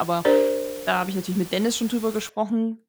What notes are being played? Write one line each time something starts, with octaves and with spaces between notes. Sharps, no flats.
D4 G4 A#4 C5 D5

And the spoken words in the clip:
aber da habe ich natürlich mit Dennis schon drüber gesprochen.